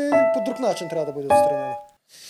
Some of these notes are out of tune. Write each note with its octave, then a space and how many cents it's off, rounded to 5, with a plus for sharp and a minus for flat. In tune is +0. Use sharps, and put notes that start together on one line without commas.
E5 +0 A5 +0
D5 +0 G#5 -10